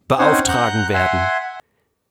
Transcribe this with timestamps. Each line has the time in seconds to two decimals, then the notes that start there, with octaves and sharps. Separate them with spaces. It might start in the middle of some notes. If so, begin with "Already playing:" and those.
0.19 C4 C#4 D#4 C5 F#5 G#5
0.48 F#5 A#5 F#6 G6
0.94 E5 F#5 G#5 C6